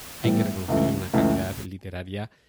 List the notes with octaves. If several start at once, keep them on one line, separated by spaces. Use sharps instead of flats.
A2 E3 G3 B3
C#2 C#3 E3 A3
C#2 C#3 E3 A3